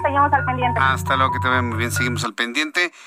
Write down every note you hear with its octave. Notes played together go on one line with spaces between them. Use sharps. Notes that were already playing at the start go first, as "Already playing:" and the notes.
Already playing: F#2
D3
D3
F#2
F3
G2
G2
G2
D3
D3